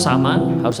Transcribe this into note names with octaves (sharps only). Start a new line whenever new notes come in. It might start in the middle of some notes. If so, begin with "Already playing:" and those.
Already playing: F#2 F3 F#5
C3
E3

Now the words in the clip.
sama harus